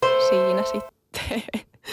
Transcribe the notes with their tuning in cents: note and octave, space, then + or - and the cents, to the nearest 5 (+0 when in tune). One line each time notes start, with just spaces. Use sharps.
A3 +0 C5 +0